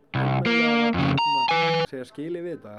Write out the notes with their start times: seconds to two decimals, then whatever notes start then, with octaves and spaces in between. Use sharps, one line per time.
0.15 C2
0.46 A#3
0.94 F2 C#3
1.19 A#5
1.49 B4 G#5